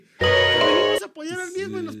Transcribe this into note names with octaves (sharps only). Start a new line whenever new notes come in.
F#2 B2 A#4 B4 C#5 D#6 A#6 F#7
G#2 C#5 D5 E5 C6